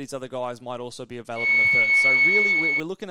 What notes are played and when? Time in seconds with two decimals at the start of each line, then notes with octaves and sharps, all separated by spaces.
1.40 C#7